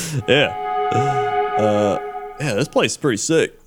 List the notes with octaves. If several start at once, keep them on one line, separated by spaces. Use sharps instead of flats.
G#4 F#5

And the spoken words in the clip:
Yeah. Uh, yeah, this place is pretty sick.